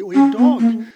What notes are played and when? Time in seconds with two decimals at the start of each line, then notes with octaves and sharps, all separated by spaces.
0.14 C#4
0.38 B3
0.59 A#3